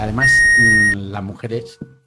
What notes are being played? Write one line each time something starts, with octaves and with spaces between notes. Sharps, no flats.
A#6